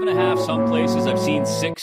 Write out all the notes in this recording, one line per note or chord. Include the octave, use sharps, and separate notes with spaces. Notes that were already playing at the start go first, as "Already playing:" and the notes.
Already playing: F#4
A#2
C#4
A2
A2 A#3
F#3
G#3
E3